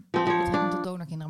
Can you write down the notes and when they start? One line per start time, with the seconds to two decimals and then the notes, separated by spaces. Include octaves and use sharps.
0.14 F3 C4
0.27 F3 C#5
0.54 D4